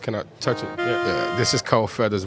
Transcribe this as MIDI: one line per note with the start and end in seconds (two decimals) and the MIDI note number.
0.44 0.74 44
0.44 0.74 51
0.44 0.74 63
0.78 1.39 65
0.78 1.59 75
0.78 1.59 77
0.78 1.59 84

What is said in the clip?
Can I touch it? Yeah. This is called feathers.